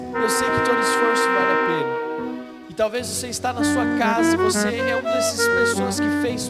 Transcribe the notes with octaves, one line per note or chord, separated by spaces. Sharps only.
C4 A#4
D4
G#3
E4
F#4
G#3
C5
E5
A#4
G3
D4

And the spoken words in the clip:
eu sei que todo esforço vale a pena. E talvez você está na sua casa e você é um dessas pessoas que fez